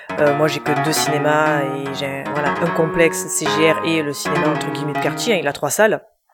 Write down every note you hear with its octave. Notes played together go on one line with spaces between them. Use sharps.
F#2
G#2
A#2
B2
C#3
G#2
B2
C#3
D#3
F#2
G#2
F2 F3
F#2 F#3
G#2 G#3
F#2 F#3
G#2 G#3
F#2 F#3
F2 F3
D#3
C#3
C#3
D#3